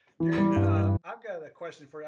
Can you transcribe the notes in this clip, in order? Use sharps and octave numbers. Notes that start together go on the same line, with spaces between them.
E3
G3
G2